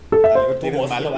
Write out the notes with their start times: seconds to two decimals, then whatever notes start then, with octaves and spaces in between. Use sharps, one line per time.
0.12 A4
0.24 E5
0.35 C5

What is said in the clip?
Algo tienes malo.